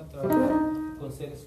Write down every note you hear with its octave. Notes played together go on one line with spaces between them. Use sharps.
G3
D#4
C4
D4
D#4